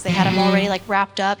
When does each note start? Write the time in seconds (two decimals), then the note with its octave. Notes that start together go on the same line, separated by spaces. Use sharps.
0.08 F3
0.13 G3
0.19 F3
0.24 A#2
0.29 F#3